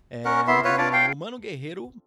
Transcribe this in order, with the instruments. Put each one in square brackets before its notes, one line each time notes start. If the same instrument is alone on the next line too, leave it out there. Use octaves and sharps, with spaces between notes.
[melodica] C#4 A#4 F#5
B3 E4 E5 C6
F4 B4 C#5
D4 F4 C#5 D5
F5 G5